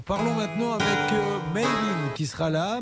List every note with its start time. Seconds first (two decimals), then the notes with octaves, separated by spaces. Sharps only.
0.16 E3 G#4
0.80 D3 A#4 B4 G5 G#5
1.62 A3 D#4 E4 G#4 E5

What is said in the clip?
Parlons maintenant avec euh, Melvin qui sera là.